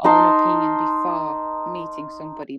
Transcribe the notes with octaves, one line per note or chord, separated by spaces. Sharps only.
D#4 A#4 A5 C6